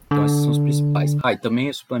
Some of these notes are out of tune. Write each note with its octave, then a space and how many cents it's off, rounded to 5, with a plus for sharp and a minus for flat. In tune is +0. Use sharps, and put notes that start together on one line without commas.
D3 -10